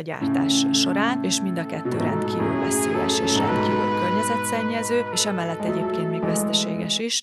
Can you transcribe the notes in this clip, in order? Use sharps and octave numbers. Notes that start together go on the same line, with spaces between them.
A2 C#3 A4
A4
B2
A2
G#2 B2
F#2 A2 G#4
F#2 A4
F#2
A2
G#2
G#2 B2 B4
B4
A4
G#3
F#3 A3
E3 G#3